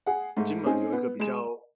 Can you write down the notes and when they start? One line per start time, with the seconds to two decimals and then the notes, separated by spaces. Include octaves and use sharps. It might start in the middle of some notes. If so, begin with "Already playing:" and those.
0.06 G#4 F#5
0.37 G#2 A3
0.66 C4 C#4 D#4 G#4
0.92 B3
1.20 G#3 E7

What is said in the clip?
金门有一个比较